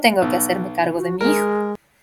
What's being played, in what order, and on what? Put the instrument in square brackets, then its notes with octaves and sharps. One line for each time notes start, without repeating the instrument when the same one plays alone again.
[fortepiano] B1
[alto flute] F#4
[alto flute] G#3 [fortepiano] A#4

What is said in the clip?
tengo que hacerme cargo de mi hijo.